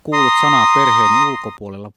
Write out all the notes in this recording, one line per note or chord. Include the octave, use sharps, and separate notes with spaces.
A#5 C6 D#6